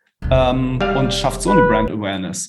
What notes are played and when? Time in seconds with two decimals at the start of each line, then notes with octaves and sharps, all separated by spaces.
0.22 E1 D3
0.81 G3 F5
1.47 B4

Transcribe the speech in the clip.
ähm, und schafft so eine Brand Awareness.